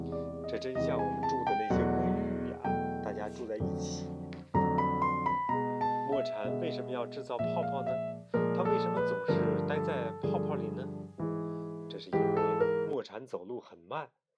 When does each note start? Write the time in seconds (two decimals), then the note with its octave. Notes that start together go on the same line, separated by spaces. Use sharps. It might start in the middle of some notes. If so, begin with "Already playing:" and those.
Already playing: E2 C3 E3 G#3
0.12 D5
0.44 D#5
0.75 E2 C3 E3 G#3 D#5
0.99 G#5
1.23 A5
1.47 G5
1.70 E2 B2 F#3 A3 F#5
2.64 E2 B2 F#3 A3 G5
3.60 F2 D3 F#3 A3
4.54 F2 D3 F#3 A3 A#5
4.78 B5
5.02 C6
5.26 B5
5.49 B2 G#3 A#5
5.81 A5
6.12 E5
6.44 B2 G#3
7.39 A#2 F3 G#3 E5
7.63 F5
7.86 E5
8.34 A#2 F3 G#3 A#4
8.65 A4
8.97 B4
9.28 G2 D3 F3 A3 A#4
9.76 A4
10.23 G2 D3 F3 A3 G#4
11.18 G#2 E3 G#3
12.13 G#2 E3 G#3 G4
12.37 A4
12.60 A#4